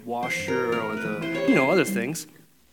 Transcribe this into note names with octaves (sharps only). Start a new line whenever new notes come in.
E3 C5
G2
A#4
E3
A3 A#4
A3
B4
E3
E4 C5
G4 C#5
C5
B3
E4
G3